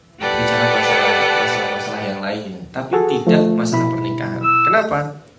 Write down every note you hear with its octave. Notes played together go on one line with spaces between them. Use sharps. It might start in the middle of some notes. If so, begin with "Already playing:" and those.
G4 A4 B4 D5 F#5 G5
F#4 G#4 A4
F3 A3
B2 E4 B5
E6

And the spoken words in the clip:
berbicara masalah masalah-masalah yang lainnya, tapi tidak masalah pernikahan. Kenapa?